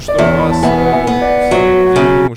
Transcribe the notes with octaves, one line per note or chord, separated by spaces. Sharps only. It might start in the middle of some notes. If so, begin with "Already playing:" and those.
D5
E2 C#5 E5
B5
A5
B3 E5 G#5
F#5
E5 G#5
B3
D5 F#5
D5
F#3 C#5 E5
B4
C#5
F#5
C#3 C#5 E5